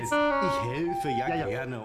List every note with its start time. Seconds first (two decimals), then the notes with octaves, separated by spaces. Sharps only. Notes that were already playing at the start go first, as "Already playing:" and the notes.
Already playing: A#5
0.12 D4
0.31 C#4
0.87 G5
1.06 G5
1.25 F#5
1.44 B4